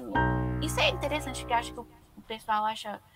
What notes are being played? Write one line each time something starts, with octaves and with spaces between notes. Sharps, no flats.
B1 A#5 G6